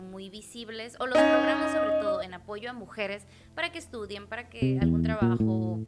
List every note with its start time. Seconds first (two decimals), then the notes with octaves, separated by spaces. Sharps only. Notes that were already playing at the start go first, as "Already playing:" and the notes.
1.15 C#4 D#4 D#5
4.62 C3
4.82 E2
5.22 A#2
5.40 A2